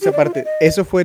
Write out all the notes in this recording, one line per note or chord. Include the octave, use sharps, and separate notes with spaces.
G4
D5
F4
E5
D#5